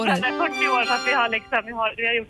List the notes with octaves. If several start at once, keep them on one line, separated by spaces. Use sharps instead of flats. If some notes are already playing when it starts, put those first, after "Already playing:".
D4 G4
C4 G4 D6
C4 G4 F6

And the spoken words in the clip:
varandra i 40 år så att vi har, liksom, vi har, vi har gjort